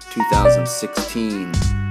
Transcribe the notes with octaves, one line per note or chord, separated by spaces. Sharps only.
A#5
D5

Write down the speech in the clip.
2016,